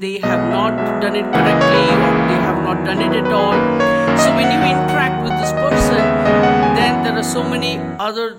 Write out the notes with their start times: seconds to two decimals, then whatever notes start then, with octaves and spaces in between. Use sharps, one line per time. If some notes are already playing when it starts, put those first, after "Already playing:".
0.23 B1 B2 G#3 B3 D#5
0.51 E5
0.78 B1 B2 G#3 B3 E5
1.33 C#2 C#3 E3 A#3 F#5
1.46 D#5
1.61 C#5
1.74 B4
1.88 C#2 C#3 E3 A#3
2.02 G#4
2.29 E4
2.43 E2 D#3 F#3 B3
2.97 E2 D#3 F#3 B3 E4
3.11 B4
3.25 B4
3.39 G#4
3.52 F#2 D#3 A#3 B4
3.80 C#5
4.07 F#2 D#3 A#3
4.19 D#5
4.25 E5
4.44 F#5
4.61 D#2 D#3 F#3 F#5
4.89 F#5
5.16 D#2 D#3 F#3
5.30 F#5
5.43 D#5
5.57 D#5
5.71 D#2 C#3 G#3 B3 D#5
5.98 E5
6.25 D#2 C#3 G#3 B3 D#5
6.43 F#5
6.63 G#5
6.80 F#2 E3 B3 F#5
7.35 F#2 E3 B3